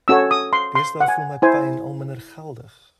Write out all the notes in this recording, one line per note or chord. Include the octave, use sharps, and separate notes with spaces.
C#4 F#4 A4 C#5 E6
D#6
C6
C6
F#5
G#5
E4 C5 G#5